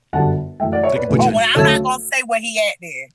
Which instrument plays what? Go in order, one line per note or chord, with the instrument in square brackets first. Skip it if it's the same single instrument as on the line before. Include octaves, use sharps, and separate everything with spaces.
[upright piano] G1 F#2 D3 G3 F#5 A5
F#2 E3 A3 E5 G5
D5 F#5
C#5 E5
B4 D5
B1 A2 E3 A3
D2 C#3 F#3 A3 A4 C#5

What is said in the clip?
They can put Oh, you. well, in, I'm not gonna say where he at there.